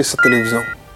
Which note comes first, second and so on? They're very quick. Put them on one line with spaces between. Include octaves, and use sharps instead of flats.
F6 B6 D#7 A#6